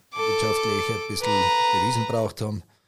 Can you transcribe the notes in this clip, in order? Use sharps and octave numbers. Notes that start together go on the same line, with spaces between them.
A4 D6
B4 A#5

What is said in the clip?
wirtschaftlich ein bisschen Devisen braucht haben